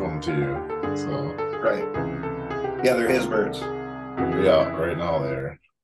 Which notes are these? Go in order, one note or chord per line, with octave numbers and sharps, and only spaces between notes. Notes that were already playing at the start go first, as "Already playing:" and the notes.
Already playing: D#2 D3
F4
F4
G4
A4
G2 D3 G#4
G#4
A4
G#4
G#4
A4
C#2 C3 E3 G#4
A4
G#4
G4
F#4
F4
C2 C3 D#3 F4
A4
G#4
F2 C#3 E3 F#4
G#4
E4
E4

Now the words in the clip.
them to you. So Right. Yeah, they're his birds. Yeah, right now they're.